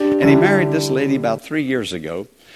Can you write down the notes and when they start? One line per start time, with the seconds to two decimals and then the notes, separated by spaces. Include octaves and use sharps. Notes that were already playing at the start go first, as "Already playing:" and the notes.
Already playing: D4 G4
0.22 D3 G3 E4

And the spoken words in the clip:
And he married this lady about three years ago,